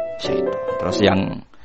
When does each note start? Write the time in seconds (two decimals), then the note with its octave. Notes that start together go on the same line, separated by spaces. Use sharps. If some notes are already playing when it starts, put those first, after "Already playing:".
Already playing: E5
0.24 D3 F#3 C4 G4 D5
0.46 C5
0.68 C5
0.90 B2 F#3 B3 E4